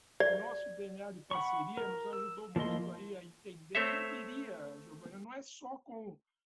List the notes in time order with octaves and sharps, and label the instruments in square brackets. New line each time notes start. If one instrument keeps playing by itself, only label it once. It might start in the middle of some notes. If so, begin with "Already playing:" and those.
[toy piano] D5
[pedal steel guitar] F#5 B5 C#6
A#4
E6
F3 A#3 E4 D#5 C6
[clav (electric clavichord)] A3 C4 C5 C#5 E5